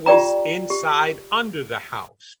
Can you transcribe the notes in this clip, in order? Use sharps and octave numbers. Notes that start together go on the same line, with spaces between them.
F4 G4 D5 G5 A#5
G4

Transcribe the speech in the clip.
was inside under the house.